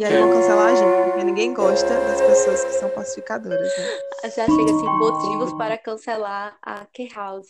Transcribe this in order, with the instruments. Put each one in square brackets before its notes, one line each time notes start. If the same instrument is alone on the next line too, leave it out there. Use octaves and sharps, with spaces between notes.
[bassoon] F#3 [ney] F4
[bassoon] C#2 [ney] C5
[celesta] C#5
[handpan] D#4 [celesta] B5 C#6
[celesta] G5 C6 C#6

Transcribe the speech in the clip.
E aí vão cancelar a gente, porque ninguém gosta das pessoas que são pacificadoras, né? Já chega assim, motivos para cancelar a K-House.